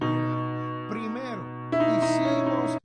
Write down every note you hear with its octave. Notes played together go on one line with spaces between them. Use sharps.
B2 D#4
E4
D#4
D#4
C#4
D#4